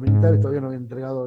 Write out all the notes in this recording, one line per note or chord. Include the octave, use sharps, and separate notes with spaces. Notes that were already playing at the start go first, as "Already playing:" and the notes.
G#2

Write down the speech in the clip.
militares, todavía no habían entregado